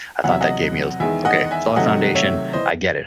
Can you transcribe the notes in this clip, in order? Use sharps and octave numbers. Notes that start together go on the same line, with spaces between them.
E2 C3 F#3 F#5
E5
D#5 F#5
E2 D#3 G#3 E5 G#5
D#5 F#5
E5 G#5
C3 D#3 F#3 A3 D#5 F#5
C#5 E5
E3 C5 D#5